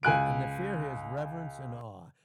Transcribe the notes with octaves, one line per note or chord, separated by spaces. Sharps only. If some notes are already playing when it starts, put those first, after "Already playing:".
C#2 G#5 F#6 D7